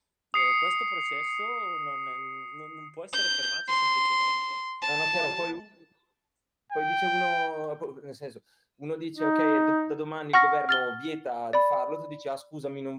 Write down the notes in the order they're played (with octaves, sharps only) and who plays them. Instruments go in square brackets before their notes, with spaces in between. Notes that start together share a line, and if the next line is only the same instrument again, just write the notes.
[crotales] D#6 C7 C#7
[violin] G6
C6
A5
[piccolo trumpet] G5
[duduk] D#4
[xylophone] F#5 C#6 F6 A#6
F6 A6 G7
D5 B5